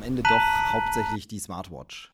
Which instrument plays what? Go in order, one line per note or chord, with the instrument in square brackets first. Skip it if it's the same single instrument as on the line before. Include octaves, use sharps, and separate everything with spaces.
[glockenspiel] A5 A#5 F#6 B6 D#7 F#7